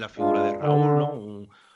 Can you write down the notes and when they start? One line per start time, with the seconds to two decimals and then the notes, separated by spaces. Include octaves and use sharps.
0.18 G2 G#3 D4 F4
0.61 D3